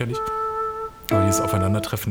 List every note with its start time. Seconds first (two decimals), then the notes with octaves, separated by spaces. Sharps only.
0.11 A4
1.11 E4 A4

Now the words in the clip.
ja nicht. Aber dieses Aufeinandertreffen